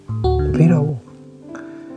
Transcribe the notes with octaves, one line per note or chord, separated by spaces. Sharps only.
A2
D2 F#4
D3
B3
B2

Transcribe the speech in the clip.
မပေးတော့ဘူး